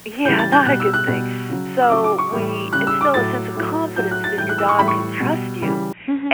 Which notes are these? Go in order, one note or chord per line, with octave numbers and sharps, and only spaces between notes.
C#3 E3 G3 G6
A6
G6
B2 G3 F#6
E6
F#6
B2 G3
C#3 F#3
E6
C#3 F#3 D6
D6
C#6
A2 E3 G3
C#3 G3 F#6
E6
D6
A2 F#3 A6
A2 F#3
A2 F#3 G6
F#6
A6
A2 E3 G3 G6
F#6
E6
C#6
A2 E3 G3 B5
C#6
B2 G3
C#3 E3 G3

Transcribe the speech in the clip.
Yeah, not a good thing. So we instill a sense of confidence that your dog can trust you, Mhm.